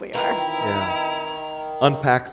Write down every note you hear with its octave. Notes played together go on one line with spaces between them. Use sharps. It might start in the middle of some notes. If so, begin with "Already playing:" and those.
D#3 E3 C4 E4 F4 A#5